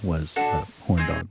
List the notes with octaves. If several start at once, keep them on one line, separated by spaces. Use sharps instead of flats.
D4 F#4 A4
C4 D#4 G#4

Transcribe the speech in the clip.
was a horn dog.